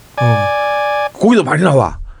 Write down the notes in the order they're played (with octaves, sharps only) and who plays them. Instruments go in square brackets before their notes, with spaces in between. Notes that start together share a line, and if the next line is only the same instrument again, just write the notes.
[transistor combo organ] D5 G#5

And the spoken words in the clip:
어. 고기도 많이 나와.